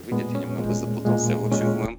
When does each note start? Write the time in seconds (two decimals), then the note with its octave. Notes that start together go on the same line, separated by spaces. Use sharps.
0.11 A#2 G#3 B3
0.35 C#4
0.58 A#2 G#3
1.05 A#2 G#3
1.52 A#2 G#3 C#4